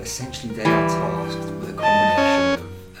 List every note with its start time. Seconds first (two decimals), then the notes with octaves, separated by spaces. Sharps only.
0.65 E3 G3
1.79 D#5 A5
2.17 C#4